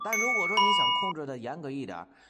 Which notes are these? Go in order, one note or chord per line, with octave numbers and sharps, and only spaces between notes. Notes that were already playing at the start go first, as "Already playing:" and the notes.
Already playing: D6
C#7
B5